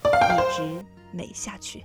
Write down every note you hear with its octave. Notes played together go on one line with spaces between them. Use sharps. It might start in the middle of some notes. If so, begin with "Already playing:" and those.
D5
F5
G5
F5
C5